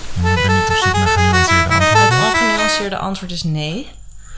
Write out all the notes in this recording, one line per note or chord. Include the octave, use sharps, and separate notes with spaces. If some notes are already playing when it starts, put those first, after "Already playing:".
A4
B4
A4
A4
F#4
G#4
A4
G#4
F#4
E4
E4
D#4
A4
F#4
E4
D#4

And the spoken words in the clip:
Ja, maar ik ben niet op zoek naar genuanceerde antwoorden. Het ongenuanceerde antwoord is nee.